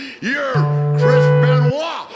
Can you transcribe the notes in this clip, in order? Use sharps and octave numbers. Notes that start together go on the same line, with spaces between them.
D3
B4